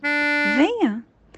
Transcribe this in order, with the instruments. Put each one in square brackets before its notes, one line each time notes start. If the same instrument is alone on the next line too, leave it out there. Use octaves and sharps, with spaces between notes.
[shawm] D4